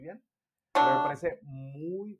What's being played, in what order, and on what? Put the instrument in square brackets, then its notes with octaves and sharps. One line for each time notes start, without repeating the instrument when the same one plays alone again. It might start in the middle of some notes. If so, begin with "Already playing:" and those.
[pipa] F#3 A3 D4